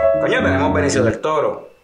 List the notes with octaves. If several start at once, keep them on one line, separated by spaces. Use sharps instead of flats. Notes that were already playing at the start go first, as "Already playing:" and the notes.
Already playing: C#5 E5
D#3
F#2
F#2
A2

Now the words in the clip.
Coño, tenemos Benicio del Toro.